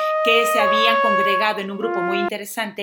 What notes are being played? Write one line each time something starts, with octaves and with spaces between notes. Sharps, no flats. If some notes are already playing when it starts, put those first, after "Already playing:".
Already playing: D#5
C#5
F4